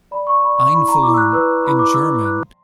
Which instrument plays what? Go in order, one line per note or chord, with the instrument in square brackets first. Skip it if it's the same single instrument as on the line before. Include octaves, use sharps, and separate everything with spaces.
[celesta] D5 B5
C#6
D5 B5
C#6
E4 B5
A#5
E4 D6
E6
F#6
B4 E6
E4 B5
D6
D6
E4 E6
E4 F#6